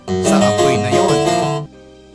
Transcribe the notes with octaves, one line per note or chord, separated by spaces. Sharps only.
F#2
C#3 E3 G3
G#2 D#4
F3 G#3 C#4
G#2
F3 G#3 C#4
D3 E4
F3 A#3 D4
D3